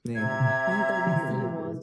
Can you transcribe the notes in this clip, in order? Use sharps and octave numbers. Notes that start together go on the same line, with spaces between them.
C3 E5 A#5 G#6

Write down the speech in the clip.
Eh. Ay, tal vez No sí, vos.